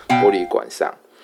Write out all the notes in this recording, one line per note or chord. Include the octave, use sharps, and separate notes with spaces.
B2 F5 G5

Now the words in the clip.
玻璃管上。